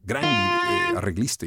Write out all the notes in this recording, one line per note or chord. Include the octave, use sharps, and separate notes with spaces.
F4